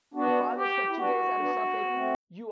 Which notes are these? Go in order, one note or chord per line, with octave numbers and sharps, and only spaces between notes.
B3 D4 F#4
G4
E4
B3 D4 F#4
B3 D4
C4
B3
A3 C4